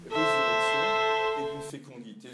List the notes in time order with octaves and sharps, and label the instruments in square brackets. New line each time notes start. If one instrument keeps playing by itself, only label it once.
[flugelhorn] A4 [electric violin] C5 E5